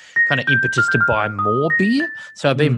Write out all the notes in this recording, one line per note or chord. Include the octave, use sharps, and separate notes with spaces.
A#6
G6
F6
G6
F6
D#6
A#6
A6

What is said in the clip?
kind of impetus to buy more beer. So I've been Mhm.